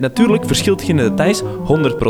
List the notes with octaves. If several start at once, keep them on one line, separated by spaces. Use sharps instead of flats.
B3
E3
G#2
G2
F#2
G3
F#4
G#2
F3
A#4